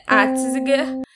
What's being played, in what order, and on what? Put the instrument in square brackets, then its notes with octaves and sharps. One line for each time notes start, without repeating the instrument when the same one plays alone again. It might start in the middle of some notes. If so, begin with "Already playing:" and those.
[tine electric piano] C4